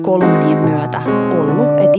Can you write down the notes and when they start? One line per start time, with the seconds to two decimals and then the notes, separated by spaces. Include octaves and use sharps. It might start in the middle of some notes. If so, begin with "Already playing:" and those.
Already playing: E3
0.21 G#3 C4 D#4 F#4
0.63 B2
1.05 G#3 C4 C#5
1.48 D3 D5
1.69 D5